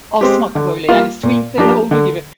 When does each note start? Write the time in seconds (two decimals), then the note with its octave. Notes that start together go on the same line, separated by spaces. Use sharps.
0.21 G#3 C4 G4
0.55 D3
0.89 G3 A#3 F4
1.23 A#2
1.58 F3 A#3 D4 G4
1.91 D3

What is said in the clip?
Asmak böyle yani swing'de de olduğu gibi.